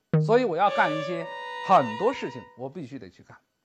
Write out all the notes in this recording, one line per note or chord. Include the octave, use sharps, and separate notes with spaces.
D#3
C#5 D5
B4 A#5